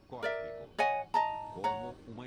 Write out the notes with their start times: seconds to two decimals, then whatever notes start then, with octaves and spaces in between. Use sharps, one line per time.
0.23 A#4 D5 E5
0.78 C#5 D#5 F#5 G#5
1.14 D#5 A5 A#5
1.64 C#5 F#5 A#5